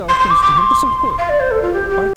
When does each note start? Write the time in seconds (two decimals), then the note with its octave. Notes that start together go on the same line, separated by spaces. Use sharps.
0.09 C6
0.19 C6
0.30 D6
0.41 D6
0.58 C6
1.18 F5
1.29 D5
1.40 C5
1.51 A4
1.62 F4
1.73 G4
1.90 G4